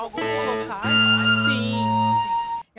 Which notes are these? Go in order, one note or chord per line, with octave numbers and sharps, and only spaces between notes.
E4 A4
A2 F6
A#5